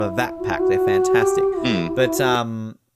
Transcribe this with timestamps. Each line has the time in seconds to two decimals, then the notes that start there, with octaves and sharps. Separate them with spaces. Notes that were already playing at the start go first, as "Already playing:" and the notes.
Already playing: E4
0.40 F#4
0.50 E4
0.60 F#4
1.18 G4
1.58 E4
1.97 F#4
2.05 E4
2.15 F#4